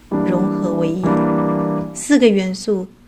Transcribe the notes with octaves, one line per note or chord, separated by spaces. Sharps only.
E3 G3 A#3 D4
E3 G3 A#3 D4